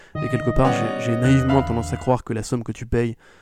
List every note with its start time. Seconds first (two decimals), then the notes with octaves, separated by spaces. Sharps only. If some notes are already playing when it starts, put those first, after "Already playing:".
0.15 D3 D#3 D#5
0.64 G3 B3 C#4 C#5 D5 F#5
1.24 E2 D3 F#6
1.49 E5 F5 B5